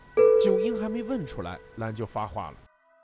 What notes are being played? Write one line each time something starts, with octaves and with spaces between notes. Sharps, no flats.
A4 B4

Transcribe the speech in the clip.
九婴还没问出来，蓝就发话了：